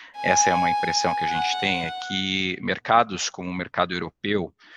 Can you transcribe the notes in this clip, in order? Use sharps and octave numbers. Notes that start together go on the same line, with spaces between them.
G#5
F#5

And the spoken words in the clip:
essa é uma impressão que a gente tem, é que mercados como o mercado europeu